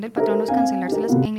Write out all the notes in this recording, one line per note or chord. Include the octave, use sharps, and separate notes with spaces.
G4 A4 A#4 C5 E5
C4 F5 G#5
G4 A#4
C3 A3 B3 F4 F#4